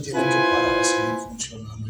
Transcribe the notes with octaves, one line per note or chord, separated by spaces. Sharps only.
E4 F4 B4 C5 G#5